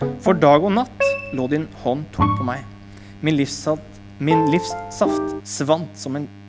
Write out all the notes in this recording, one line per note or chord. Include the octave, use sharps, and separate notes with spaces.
C#3 B3
A3
C#5 E7
F2 G#2 D4 C#6
A4 C5
F5
D#4 G4 E5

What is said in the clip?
For dag og natt lå din hånd tungt på meg. Min livssaft, min livssaft svant som en,